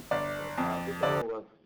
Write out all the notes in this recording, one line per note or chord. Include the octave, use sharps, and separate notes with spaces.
G1 D5
F2
D3 D5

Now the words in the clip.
так, а до того у вас